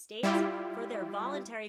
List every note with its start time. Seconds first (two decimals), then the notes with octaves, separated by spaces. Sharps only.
0.23 G3 E4 F4 G4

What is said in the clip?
states for their voluntary